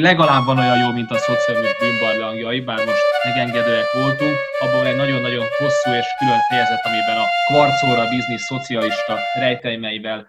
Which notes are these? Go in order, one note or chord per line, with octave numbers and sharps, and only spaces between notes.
C#6
F#5
C#5
D5
D5
C#5
C#5
C#5
D5
F#5
F5
F5
D5
C#5
D5
C#5
C#5
D5
F#5
G#5
F#5
F5
D5
F5
D5
F#5
F5